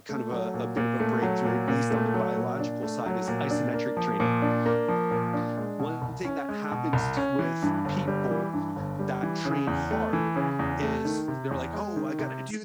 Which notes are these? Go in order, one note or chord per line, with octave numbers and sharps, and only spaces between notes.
A3
F#3
A#2
A#2
A3
F#3
A#2
A#2
A3
F#3
A#2
D4
A3
F#3
A#2
D4
A#3
F3
A#2
D4
A#3
F3
A#2
D4
G#3
B2
C2
C#4
G#3
B2
C2
C#4
E3
G2
G1
G3
E3
G2
G1
G3
E3
C#3
E2
A3
E3
C#3
E2
A3
D#3
C3
E2
G#3
D#3
C3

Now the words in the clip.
kind of a, a bit of a breakthrough, at least on the biological side, is isometric training. One thing that happens with people that train hard is they're like, oh, I got to do